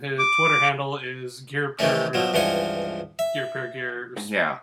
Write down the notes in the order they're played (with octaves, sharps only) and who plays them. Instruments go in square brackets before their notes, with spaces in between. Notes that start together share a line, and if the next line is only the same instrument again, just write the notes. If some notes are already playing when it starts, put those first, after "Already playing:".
[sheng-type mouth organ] D6
[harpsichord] C3 D#3 E3 A3 C#4
B2 F3 F#3
C#2 G2 E3 F3 F#5 G#5
E5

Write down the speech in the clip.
His Twitter handle is Gear Pure, Gear Pure Gear, yeah.